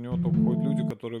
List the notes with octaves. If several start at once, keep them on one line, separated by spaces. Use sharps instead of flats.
F3
D#3
A3